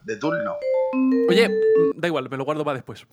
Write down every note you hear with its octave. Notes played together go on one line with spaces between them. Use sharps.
D5
C5
A5
C4
A#4
G3
A4
A4
C#4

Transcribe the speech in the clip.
De Tool no. Oye, mm, da igual, me lo guardo para después.